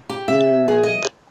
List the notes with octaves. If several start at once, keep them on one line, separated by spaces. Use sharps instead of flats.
G4
E5
G#4
D#5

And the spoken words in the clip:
うん。